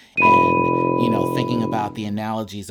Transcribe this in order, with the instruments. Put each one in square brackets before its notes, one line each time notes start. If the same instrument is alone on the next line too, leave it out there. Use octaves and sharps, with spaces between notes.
[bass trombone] F1 [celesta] B5 D#7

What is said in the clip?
And you know thinking about the analogies